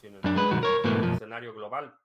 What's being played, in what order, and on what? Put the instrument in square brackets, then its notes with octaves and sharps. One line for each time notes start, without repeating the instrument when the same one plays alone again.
[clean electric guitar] F#2 D4
G#3 B4
B1 G2 D#3 F#4
A#4 C#5
G#2 B2 E3 A3 A#3
B1 F#2 F3